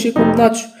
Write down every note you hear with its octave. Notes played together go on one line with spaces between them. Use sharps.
F1 F2 C3 D#4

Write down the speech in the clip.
ser condenados,